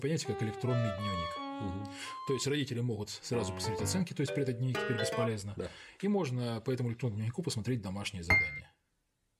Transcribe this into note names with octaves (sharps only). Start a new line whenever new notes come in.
G4
D5 E5
D5 C#6
C#4
C6
F#2
A4
G1
G4 B4 D5
G#3 G4 A#4
A#4 C5 E5
A3
C7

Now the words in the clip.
понятие, как электронный дневник. Угу. То есть родители могут сразу посмотреть оценки, то есть при этом дневник теперь бесполезно, да. и можно по этому электронному дневнику посмотреть домашние задания.